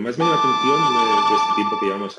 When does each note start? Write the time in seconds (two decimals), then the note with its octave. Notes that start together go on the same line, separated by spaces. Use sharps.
0.20 A5 D6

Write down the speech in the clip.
más me llama atención de, este tiempo que llevamos